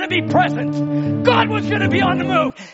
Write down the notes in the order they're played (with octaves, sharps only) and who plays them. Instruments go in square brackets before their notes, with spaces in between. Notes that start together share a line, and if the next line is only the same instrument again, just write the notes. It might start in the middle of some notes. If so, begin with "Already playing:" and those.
Already playing: [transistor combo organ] D#4
A2
D3 D4
D3
D3
D3
A2
A2
A2
A2
G2 C4
D#3
D#3